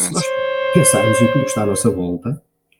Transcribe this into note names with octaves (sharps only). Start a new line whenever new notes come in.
C5 C#5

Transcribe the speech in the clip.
Se nós pensarmos em tudo que está à nossa volta,